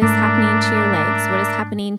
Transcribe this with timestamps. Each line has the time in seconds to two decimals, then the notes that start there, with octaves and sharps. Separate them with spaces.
0.02 G#2 A3 D4 A#4 D5 E5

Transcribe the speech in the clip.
is happening to your legs? What is happening